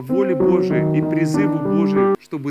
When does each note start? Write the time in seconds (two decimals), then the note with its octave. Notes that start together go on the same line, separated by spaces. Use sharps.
0.09 C4
0.40 F#3
0.71 D#3
1.02 D#3
1.34 D4
1.65 G3
1.96 G4